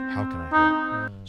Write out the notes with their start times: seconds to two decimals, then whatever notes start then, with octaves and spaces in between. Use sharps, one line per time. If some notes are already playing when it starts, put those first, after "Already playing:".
Already playing: C4
0.53 D#4